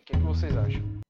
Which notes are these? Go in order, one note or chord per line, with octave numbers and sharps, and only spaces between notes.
E2
G#2 C#3
D#4